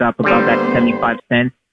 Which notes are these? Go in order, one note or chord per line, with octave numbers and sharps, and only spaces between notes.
D3 G3 A#3 B3 C5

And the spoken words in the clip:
up above that 75 cents